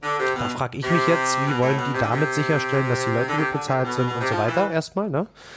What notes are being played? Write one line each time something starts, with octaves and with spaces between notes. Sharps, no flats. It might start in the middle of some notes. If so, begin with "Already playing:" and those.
D3
C3
B2
C3
B2
A2
B2
C3
D3
C3
D3
C3
D3
C3
A2
B2
B2
B2
C3
F3
E3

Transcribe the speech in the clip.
da frage ich mich jetzt, wie wollen die damit sicherstellen, dass die Leute gut bezahlt sind und so weiter erstmal, ne?